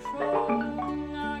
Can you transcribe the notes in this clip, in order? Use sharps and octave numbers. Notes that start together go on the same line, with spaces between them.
B5
G#4 C#5 D5 F5 C#6 A#6
G4 A4 A#4 G#5 A#5 C6
A#3 C4 G#4 G#5 D6 D7
F#6
F#5 C#6